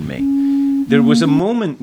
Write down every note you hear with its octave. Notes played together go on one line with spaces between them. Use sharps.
C#4
A#3
C#4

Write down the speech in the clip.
me. There was a moment